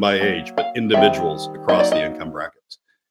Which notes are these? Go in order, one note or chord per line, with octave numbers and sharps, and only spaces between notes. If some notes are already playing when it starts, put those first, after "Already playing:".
F#3 A#3
F5
D#3 G3 C4 E5
F#3 A#3 D#4 D#5
D5
D#5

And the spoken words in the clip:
by age, but individuals across the income brackets.